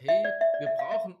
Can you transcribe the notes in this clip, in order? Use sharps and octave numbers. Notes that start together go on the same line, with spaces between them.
E5
D5
E5
D5
E5
F5
E5